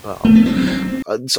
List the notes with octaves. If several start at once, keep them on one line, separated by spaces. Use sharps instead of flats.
A3
B3
C4
F#3
C4